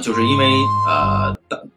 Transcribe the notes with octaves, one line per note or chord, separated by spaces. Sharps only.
G#2 C6
G1